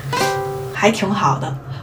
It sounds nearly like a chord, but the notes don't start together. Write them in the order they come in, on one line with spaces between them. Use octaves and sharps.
B4 C5 G4